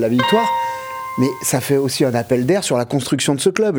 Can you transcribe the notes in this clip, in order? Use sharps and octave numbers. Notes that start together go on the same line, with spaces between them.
C5 A#5